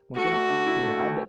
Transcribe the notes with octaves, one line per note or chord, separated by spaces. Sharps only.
A3 F#4
D2
D3
E4
A3
D2